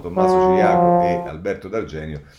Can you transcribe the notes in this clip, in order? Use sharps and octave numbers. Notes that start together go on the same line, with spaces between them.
F#3
F3